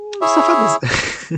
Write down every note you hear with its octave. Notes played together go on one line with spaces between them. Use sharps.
E4 G#4 C#5 E5